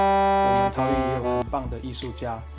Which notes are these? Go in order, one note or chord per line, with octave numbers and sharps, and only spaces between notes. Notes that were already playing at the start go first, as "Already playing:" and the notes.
Already playing: G3
C3
B2